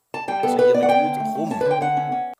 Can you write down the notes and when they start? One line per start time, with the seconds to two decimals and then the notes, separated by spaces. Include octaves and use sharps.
0.14 A5
0.28 G3 G5
0.43 B3 A4
0.59 B3 B4
0.74 B3 D5
0.83 F#5
0.89 C#4 G5
1.04 D3
1.20 A3
1.35 A3
1.51 C#4 A5
1.61 D3 B4
1.71 G5
1.81 D3 F#5
1.97 C#4
2.12 C#4